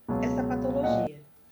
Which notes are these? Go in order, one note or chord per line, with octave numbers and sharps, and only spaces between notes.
C#2 B2 F#3
A#2 F#3 D#5 F#5